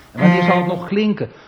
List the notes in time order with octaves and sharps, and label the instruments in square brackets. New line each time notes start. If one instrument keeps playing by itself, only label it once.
[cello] F3